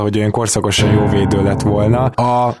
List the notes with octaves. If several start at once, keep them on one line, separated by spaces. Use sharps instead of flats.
D#2 A2 C3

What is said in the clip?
hogy olyan korszakosan jó védő lett volna. A